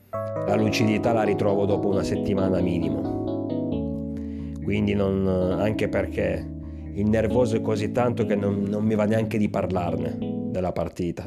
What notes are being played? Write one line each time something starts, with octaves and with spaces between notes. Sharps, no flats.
G#2 C#5 E5
D#3 B4 D#5
F#4
D#3 C#4 E4
G#2 D#4 F#4
G#2 E4 G#4
D#3 D#4 F#4
G#2 E4 G#4
G#2 D#4 F#4
G#2 B3 D#4
D#3 G#3 B3
G#2 C#4 E4
G#2 B3 D#4
G#2 C#4 E4
G#2 D#4 F#4
G#2 C#4 E4
D#3 B3 D#4
D#2 A3 C#4
D#2
D#2
D#2
D#3
D#3
D#3
D#3
D#4
D#3 C#4 E4
D#3
D#2
D#3
D#2
D#2
D#3
D#2
G#2 A3 C#4
E3
E3
G#2
G#2 G#3 B3
E3
G#2
G#2
G#2
G#2
E3
G#2
B3
G#2 A3
E3 G#3 B3